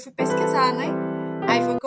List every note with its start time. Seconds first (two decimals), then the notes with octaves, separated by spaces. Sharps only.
0.19 E3 G3 C4 A4
0.30 B4
0.40 A4
0.83 E3 G3 C4
1.42 G4
1.48 B2 B3 F4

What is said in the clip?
fui pesquisar, né? Aí foi que